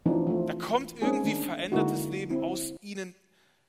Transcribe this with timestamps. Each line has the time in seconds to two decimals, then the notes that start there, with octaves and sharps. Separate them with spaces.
0.06 E3 F3 A3 C4 D4 D#4
0.27 F3 A3
1.02 G#3 A#3 C4 C#4 D#4 G#4
1.24 D#3 A3 D4
1.72 D3 G#3 A#3 D#4 E4 F#4
2.30 C4 E4